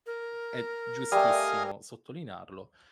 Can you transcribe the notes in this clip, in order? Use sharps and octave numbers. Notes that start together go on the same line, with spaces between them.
A#4
G3 A3 D#5 F5 G#5